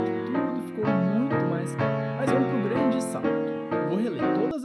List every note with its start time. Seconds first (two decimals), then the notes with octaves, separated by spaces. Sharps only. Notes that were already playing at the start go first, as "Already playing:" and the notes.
Already playing: A2 F#3 A#3
0.34 F3 C4 D#4
0.83 C#3 A3 C#4
1.30 C#3 F3 A#3 D#4
1.79 C#3 A3 C#4
2.27 C3 F#3 A#3 C#4
2.75 F3 A3 C4
3.23 D#3 A#3 C#4
3.71 F3 A#3 D#4
4.19 D#3 F#3 C4 D#4